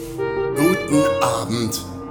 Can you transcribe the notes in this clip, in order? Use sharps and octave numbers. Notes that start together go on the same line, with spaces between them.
G4 A#4
G4
G#4 D5
A#4 C#5